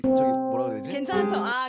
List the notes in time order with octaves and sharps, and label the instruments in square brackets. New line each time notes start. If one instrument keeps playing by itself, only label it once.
[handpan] C4
[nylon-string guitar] G#3 G4 G#4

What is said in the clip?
저기 뭐라 그래야 되지? 괜찮죠? 아,